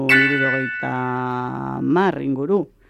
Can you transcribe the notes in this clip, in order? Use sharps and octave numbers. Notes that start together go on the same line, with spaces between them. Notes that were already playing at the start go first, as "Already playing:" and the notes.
F#6 A6 B6 C#7 E7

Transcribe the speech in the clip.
nirurogeita mar inguru.